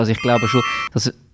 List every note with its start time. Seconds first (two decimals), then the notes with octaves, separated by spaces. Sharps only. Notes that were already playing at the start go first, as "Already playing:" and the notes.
0.18 D6 C7 D#7 G7
0.31 E6 A#6 E7
0.43 C#6 E6 G7
0.63 D6 E6 A6 B6 D7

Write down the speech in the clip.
Also ich glaube schon, dass